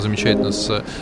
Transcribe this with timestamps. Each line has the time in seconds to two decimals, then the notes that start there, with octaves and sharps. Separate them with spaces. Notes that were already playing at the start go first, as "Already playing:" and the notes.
0.18 G#3
0.22 D#4
0.26 C4
0.30 G3